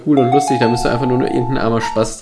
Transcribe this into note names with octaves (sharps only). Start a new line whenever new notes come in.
F5
F#5
G#5
A5
A#5